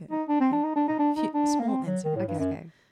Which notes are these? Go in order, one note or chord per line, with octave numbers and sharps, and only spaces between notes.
D#4
D4
C4
D4
D#4
D4
D#4
D4
D#4
D4
A#3
C4
F#3
D#3
A2
G2
F#2